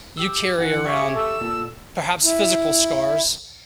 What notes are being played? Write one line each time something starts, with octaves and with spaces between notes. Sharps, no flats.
G4 E6
E3 F#5
G4 C#5 E5 C#6
G#4
A4 E6
A#2
E4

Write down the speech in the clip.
You carry around perhaps physical scars,